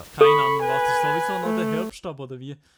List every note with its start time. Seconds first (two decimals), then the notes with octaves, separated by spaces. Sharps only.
0.21 A4 B5 C#6
0.63 B4 G#5
1.43 A3